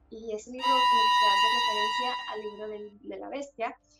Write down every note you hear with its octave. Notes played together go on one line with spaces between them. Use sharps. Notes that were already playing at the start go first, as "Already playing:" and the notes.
A#5 B5